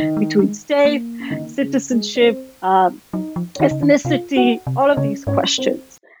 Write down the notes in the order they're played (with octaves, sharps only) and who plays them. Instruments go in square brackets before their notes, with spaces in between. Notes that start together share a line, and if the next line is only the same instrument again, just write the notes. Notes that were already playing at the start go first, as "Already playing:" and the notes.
Already playing: [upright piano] D#3 D#4
[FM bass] G#3
G#3
A#3
[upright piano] C#4
D#3 D#4
C#3 C#4
G#3 G#4
C#5
C4 C5
[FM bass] F#3 [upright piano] D#4 D#5
[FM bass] F3
[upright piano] C#5
[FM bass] D#3 [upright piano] D#4 D#5
[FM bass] C#3
D#3
[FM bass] C3 [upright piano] F4 F5
[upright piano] F#4 F#5
[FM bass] C3
[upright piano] D#5
[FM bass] C#3 [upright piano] C#4 C#5
[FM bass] G#2 [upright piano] C#4 C#5
[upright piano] C4 C5